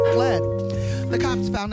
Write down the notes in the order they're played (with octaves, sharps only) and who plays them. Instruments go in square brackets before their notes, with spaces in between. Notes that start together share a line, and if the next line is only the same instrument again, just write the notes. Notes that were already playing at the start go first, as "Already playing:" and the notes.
Already playing: [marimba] G#2 [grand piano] A#4 C#5
[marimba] F4
G#2
G3
G#2
C4
F4
G3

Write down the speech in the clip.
fled. The cops found